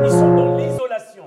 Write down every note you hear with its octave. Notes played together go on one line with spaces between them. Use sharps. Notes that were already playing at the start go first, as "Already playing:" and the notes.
Already playing: B2 G#3 C#4
F3